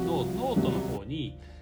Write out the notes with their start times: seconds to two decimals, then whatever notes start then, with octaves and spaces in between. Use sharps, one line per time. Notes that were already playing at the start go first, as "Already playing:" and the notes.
Already playing: C2 C3 F3 F#4
0.56 C2 C3 F#3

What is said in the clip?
ノノートの方に、